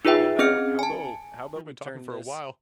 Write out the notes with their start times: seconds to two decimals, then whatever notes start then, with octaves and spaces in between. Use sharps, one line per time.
0.05 D#4 F4 G#4 B4 E5 G5
0.39 C4 C#4 G#4 D#5 F6 C#7
0.79 G#5 A5